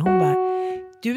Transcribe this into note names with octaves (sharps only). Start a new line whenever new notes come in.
F#4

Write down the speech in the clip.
Hon bara, du